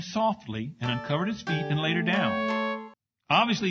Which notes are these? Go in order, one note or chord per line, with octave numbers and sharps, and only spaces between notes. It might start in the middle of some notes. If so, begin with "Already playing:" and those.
A4 D5
D3 G4 G5 G#5
A3
C#5 F#5 G5
A4 C6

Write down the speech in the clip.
softly and uncovered his feet and laid her down. Obviously